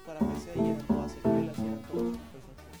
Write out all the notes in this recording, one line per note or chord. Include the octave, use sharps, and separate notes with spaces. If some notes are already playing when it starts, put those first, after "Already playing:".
D2
C3 E3 A3
D2
C3 E3 A3
A2
F3 A#3